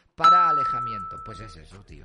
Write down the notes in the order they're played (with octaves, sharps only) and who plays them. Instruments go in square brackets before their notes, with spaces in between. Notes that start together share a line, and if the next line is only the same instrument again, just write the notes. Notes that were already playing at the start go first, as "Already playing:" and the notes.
[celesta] E6